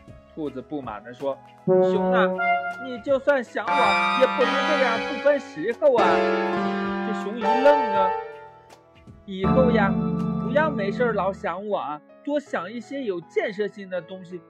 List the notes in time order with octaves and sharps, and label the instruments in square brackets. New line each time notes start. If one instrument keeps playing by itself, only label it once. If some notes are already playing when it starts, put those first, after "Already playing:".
[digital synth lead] F#3
F5
[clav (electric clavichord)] F3 [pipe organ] G3 [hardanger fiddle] D6 D#6
[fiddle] C#4 [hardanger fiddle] B4 G5 [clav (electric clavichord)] D#5
[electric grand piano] G3 E4 F4 G#4 A4 C#5
G3 F4
A4 A#4 D5 G5 A5
[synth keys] D#2 D3 F3 A3 D6 E6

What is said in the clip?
兔子不满地说：“熊啊，你就算想我，也不能这样不分时候啊！”这熊一愣啊，以后呀，不要没事老想我啊，多想一些有建设性的东西。